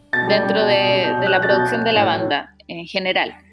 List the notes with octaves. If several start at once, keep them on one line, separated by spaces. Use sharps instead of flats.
B2 A6
G3
G3
B2
B2
G3
B2 G6
F#3
F#6
F#3
A6
B2 G6
B2
F#3
A2
F#3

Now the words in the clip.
dentro de, de la producción de la banda en general.